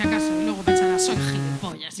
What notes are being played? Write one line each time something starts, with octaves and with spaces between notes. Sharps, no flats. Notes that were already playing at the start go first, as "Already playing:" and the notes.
D#4
F#4
C#3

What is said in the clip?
acaso y luego pensarás, soy gilipollas